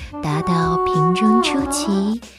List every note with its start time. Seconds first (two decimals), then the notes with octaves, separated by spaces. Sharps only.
0.12 D4
0.31 G4
0.41 F#4
1.27 F#4
1.46 D4
1.65 C#4
1.75 D4
1.84 E4
1.93 G4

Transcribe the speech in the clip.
达到瓶中出奇、